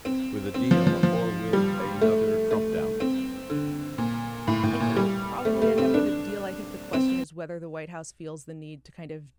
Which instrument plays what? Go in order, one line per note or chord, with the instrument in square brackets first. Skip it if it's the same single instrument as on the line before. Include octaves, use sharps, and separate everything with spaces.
[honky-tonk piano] C4
C4
F3
F3
F3
G3
A3
A3
C4
D3
A#2
A2
A2
A#2
G3
A3
A3
C4
D4
C4